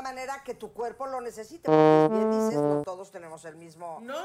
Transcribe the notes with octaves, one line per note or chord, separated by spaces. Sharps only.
D#3
A3
D3